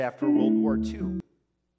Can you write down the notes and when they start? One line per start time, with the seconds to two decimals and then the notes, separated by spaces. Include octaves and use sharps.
0.22 D4
0.35 A3 E4
0.68 D2
1.00 F#3